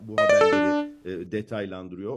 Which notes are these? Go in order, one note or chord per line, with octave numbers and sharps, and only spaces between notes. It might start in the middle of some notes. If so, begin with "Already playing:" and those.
D#5
D5
A4
D4